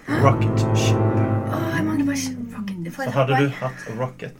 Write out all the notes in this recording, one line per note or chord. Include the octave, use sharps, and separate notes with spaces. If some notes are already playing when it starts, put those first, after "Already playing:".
G#1 A2 C3